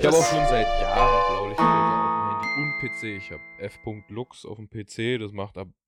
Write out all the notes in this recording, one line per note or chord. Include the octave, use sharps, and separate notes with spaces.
F4 D5 D#5 F5
B4 F5 G#5 C6
E3 A3 A#5 C#6 D#6
C7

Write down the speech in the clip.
ich habe auch schon seit Jahren Blaulichtfilter auf dem Handy und PC. Ich habe F.Lux auf dem PC, das macht ab